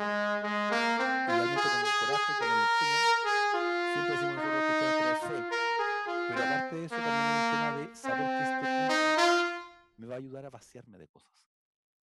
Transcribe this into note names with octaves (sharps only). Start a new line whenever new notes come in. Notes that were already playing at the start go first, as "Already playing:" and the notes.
Already playing: G#3
G#3
A#3
C4
F4
G#4
G#4
G#4
A#4
G#4
F4
D#4
F4
A#4
G#4
F4
C4
A#3
C4
C4
D#4
F4